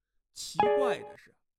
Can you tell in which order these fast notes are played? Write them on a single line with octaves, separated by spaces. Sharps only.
G#5 G#4 D5